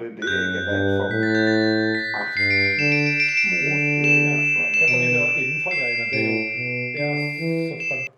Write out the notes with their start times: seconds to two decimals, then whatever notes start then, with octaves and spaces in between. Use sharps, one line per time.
0.22 F#6
0.27 F#2 G6
0.69 G2
1.11 A2 B6
1.23 A6
1.35 G6
1.47 A6
1.95 B6
2.36 G2 C7
2.50 D7
2.65 D7
2.78 D3 E7
2.92 D7
3.06 D7
3.20 D7
3.29 E7
3.37 D7
3.62 D3
4.04 E7
4.74 E7
4.88 B2 D7
5.71 C7
6.12 A2 D7
6.55 B2
6.97 D3 C7
7.39 E3
7.80 E7